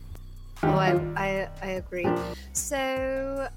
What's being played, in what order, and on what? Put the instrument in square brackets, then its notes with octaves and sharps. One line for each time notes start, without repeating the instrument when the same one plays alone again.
[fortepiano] D#2 D3 G3 G4
F4
A#2 F3 A#3 D4 G4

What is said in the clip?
Oh, I, I, I agree. So,